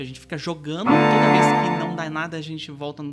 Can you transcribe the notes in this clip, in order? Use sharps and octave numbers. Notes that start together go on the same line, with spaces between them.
D3 A3 B3 F4 A5 A#5